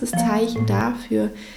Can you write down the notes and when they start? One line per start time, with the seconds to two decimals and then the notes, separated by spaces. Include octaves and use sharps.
0.13 F3 A#3
0.56 A2